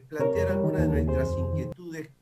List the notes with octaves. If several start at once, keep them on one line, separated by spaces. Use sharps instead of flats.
C3 A#4 C#5
F2
G3
D#3
D#2
D#2
C3 G#4 C5
F2
F2
D#3